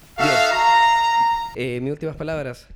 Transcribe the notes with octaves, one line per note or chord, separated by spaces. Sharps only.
D#4 F#4 A4 E5 F5
A#5